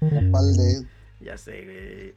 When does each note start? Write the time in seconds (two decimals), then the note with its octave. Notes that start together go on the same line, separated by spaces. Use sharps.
0.02 D#3
0.11 D3
0.21 F#2